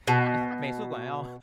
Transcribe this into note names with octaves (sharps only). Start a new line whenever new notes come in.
B2